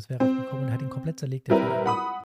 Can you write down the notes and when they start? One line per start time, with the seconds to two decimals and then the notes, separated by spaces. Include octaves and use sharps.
0.20 C4
1.50 G3 C4 E4 A#4 B4
1.86 F#5 B5 D#6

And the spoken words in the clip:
Zverev gekommen und hat ihn komplett zerlegt, der Federer. Ja.